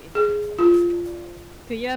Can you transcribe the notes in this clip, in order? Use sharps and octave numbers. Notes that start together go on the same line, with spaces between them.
G#4
F4